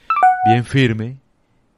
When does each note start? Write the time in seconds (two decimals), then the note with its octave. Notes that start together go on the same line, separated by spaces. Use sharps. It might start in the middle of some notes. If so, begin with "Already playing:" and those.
0.10 E6
0.16 D6
0.23 F#5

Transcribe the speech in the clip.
bien firme